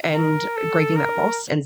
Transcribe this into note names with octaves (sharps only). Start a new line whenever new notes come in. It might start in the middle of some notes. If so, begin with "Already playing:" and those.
A#4
A4
A#4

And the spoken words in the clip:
and grieving that loss and